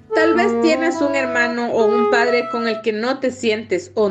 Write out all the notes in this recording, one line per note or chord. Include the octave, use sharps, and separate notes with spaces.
A4
A#3
C4
E4
G#4
E5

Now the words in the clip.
Tal vez tienes un hermano o un padre con el que no te sientes o